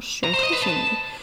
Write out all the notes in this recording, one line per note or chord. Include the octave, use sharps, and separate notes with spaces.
A#5
C5
D#5
B4
A5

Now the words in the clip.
Je suis impressionnée.